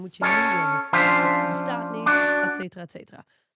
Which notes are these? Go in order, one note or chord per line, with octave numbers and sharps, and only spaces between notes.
C#4 A4 C#5
F3 C#4 D4 F4 C5 E5
D4 F#4 D5